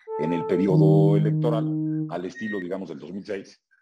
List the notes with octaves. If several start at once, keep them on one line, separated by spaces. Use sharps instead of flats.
A4
D#3
A#6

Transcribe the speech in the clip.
en el periodo electoral, al estilo, digamos, del 2006,